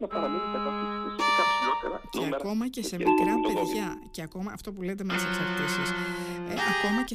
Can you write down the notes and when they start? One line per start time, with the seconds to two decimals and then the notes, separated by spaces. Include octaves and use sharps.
0.11 G#3 E6
1.19 D5 A#5
3.05 D#4 F#4 A5 E7
5.11 F3 F#3
6.57 G4 G#4 A#5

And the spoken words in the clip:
να παραμείνει η κατάθλιψη σε σχετικά ψηλότερα και νούμερα. ακόμα και σε, μικρά παιδιά. Και ακόμα αυτό που λέτε με τις εξαρτήσεις. Ε, ακόμα και